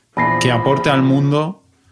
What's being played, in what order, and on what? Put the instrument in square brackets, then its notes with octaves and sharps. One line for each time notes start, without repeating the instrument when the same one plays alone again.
[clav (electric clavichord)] A#1 E2 [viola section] E3 F3 [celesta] A5 A#6 C7 [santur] B5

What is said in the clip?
que aporte al mundo